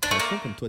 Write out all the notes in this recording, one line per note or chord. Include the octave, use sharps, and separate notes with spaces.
D4
A3
A#3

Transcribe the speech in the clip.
création, comme toi